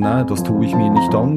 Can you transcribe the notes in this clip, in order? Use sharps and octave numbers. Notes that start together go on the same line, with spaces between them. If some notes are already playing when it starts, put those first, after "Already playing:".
F2 G#5
F2
F3
C#3
F3 A5
F2
A#5
F3